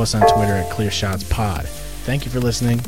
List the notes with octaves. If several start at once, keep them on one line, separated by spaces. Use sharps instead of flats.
G4 A4 D5 D#5 F5 A5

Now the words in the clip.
us on Twitter at ClearShotsPod. Thank you for listening,